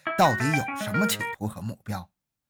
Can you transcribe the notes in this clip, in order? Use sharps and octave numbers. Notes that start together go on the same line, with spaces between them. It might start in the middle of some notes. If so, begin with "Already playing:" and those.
E4
F#4
A3
G5
C#4
G#3
A#4
G#2
A#4